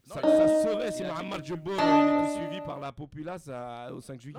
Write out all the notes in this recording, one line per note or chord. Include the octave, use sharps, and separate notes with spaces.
D#4
D4 D#5 A5